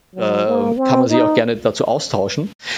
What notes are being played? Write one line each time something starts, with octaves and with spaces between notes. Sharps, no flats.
F#3
A#3
C4
D#4